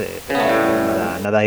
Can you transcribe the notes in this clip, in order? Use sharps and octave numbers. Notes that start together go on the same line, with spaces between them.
A2 C#3 G3 A3 B3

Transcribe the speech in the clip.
eh, pero, pero nada, nada